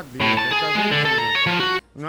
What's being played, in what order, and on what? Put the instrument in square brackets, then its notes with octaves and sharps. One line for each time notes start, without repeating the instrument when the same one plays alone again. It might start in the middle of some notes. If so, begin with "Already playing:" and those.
[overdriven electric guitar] A2
A5
G#4
G#3
D3
A4
A#5
C#5
F3
F#4